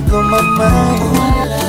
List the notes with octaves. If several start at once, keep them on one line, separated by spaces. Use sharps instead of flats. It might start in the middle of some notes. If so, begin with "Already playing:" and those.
D#6
F2
C4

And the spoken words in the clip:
blow my mind. Ooh la